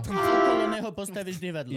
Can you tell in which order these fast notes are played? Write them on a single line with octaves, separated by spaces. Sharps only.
G4 F4 E4